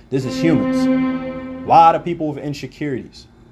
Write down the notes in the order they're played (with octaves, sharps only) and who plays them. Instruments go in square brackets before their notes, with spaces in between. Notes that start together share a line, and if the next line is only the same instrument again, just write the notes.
[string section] E2 C4